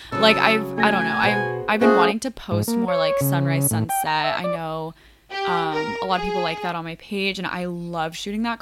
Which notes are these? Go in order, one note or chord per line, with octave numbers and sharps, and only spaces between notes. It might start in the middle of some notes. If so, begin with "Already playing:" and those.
C#3 F#3 A4
A3 G#5 A#6
B2 F#4 G#4 C5
A3 C#4 F4 F#4 G#4 C5 E5 F#5
G#2
A#3
C#5
C#3
A2
G5
A#5
E5
D5
G4
A#4
G#4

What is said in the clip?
like i've i don't know i've i've been wanting to post more like sunrise sunset i know um a lot of people like that on my page and i love shooting that